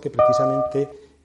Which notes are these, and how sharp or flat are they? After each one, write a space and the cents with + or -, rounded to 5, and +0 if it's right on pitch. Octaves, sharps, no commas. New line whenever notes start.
D#5 -20 F#5 +0 D6 +20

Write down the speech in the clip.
que precisamente